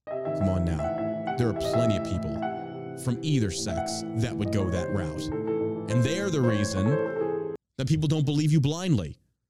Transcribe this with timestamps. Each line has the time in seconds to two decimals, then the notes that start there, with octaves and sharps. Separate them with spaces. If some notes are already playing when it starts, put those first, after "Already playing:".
0.07 D#5
0.11 C3 E5
0.25 D#3 E5
0.40 C3 E5
0.55 D#3
0.69 A2
0.79 E5
0.84 E3 F#5
0.98 A2 E5
1.12 E3
1.27 C3 F#5
1.41 E3
1.56 C3 E5
1.65 D#5
1.70 E3 E5
1.85 A2
1.99 E3
2.13 A2
2.29 E3
2.36 E5
2.42 C3 F#5
2.57 E3
2.71 C3
2.86 E3
3.01 C3
3.15 E3
3.29 C3
3.44 E3
3.58 A2
3.68 E5
3.74 E3 F#5
3.88 A2
4.02 E3
4.16 A2
4.32 E3
4.45 A2 D#5
4.60 E3 C#5
4.74 C3 C5
4.89 D#3
5.03 C3
5.17 D#3
5.32 A2 A4
5.47 E3 A4
5.61 A2
5.75 E3
5.90 A2 C5
6.05 E3
6.20 A2
6.33 E3
6.43 C5
6.48 A2 C#5
6.63 E3
6.77 A2 C#5
6.86 A4
6.91 E3 C5
7.06 C3 A4
7.16 A4
7.20 E3 G#4
7.34 C3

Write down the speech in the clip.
come on now. There are plenty of people from either sex that would go that route. And they're the reason that people don't believe you blindly.